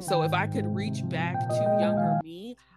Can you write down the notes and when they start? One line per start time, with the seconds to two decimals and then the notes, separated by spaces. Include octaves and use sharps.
0.07 D#3 G5
0.24 G#2
0.39 G#2
0.55 G#2
0.71 C3
0.87 C3
1.03 F3
1.18 F3
1.34 A#2 G5
1.50 A#2 D#5
1.66 G#3 G5
1.82 A#2 G#5
1.97 D#3 F5